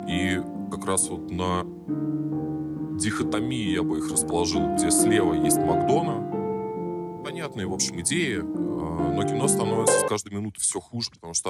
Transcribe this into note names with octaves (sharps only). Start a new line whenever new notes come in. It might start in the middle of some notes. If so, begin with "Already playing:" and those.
Already playing: G2 F4
F3 D4
G2
D#2
F3
D3 D#4
D#2
D#3
D#2
D#3
D#2
G2 F4
D#4
F3 F4
D#4
D3 F4
G4
F4
G4
G2 F4
C2 A4
F3
C3
C2
G2
D#4
F3 D4
D3 F4
G4
G2 G4
A4
C5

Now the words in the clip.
И как раз вот на дихотомии я бы их расположил, где слева есть Макдона, понятные, в общем, идеи, э, но кино становится с каждой минуты все хуже, потому что